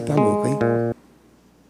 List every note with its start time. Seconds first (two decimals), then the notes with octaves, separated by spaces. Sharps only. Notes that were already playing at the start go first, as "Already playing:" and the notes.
Already playing: A#2
0.18 G#3
0.61 A#2